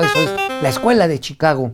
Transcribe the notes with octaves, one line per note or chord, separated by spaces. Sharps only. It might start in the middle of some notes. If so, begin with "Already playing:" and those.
G#4
C5
G3
G4
C4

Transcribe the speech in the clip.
Eso es la escuela de Chicago.